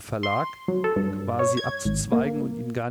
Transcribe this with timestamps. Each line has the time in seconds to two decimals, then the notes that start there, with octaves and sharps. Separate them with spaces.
0.23 C6
0.68 F#3
0.84 A4
0.96 G2
1.39 C#5
1.57 G#6
1.85 G#1
2.12 A#3